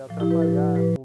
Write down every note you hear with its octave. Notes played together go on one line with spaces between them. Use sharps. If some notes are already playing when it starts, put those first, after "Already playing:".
A2 F3
E4 G4
G4 B4
A2 F3
A2 F3 G4 B4